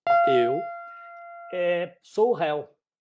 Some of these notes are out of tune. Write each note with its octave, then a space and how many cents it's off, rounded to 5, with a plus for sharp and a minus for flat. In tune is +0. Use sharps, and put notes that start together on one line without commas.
F5 -30